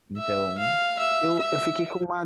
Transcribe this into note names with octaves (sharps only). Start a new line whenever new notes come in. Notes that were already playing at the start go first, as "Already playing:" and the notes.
E5
F5
E5
E5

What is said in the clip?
Então. Eu, eu fiquei com uma